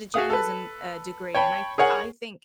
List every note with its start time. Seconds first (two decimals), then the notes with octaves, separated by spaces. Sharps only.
0.14 F#4 G#4 F5 D#6
0.30 A4 B4
1.34 C#5 G5 A5 B5
1.78 G#4 A#4 C#5 F#5 G#5